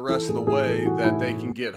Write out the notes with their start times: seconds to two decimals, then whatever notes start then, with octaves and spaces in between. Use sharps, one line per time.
0.09 E3 A4
0.29 A2 G#4
0.47 A2 G#4
0.66 E3 A4
0.85 E3 F#4
1.04 A2 E4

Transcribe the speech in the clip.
rest of the way that they can get